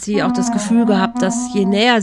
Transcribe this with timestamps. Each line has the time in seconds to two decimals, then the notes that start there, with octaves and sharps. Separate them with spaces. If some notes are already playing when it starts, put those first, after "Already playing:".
0.14 C#4
0.23 B3
0.34 B3
0.45 A#3
0.54 G#3
0.65 F#3
0.74 A#3
0.85 B3
0.95 A#3
1.15 B3
1.25 A#3
1.35 B3
1.49 B3
1.62 A#3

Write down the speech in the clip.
sie auch das Gefühl gehabt, dass je näher